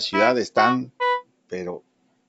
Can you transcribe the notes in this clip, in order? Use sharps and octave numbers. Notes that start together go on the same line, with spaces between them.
E4
F#4
B4